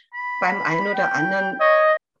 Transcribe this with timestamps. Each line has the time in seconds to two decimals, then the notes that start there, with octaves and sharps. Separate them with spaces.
0.13 B5
0.94 G5
1.60 C#5 D#5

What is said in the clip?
beim einen oder anderen